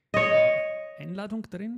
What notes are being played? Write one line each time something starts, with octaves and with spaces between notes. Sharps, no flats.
C#5 D#5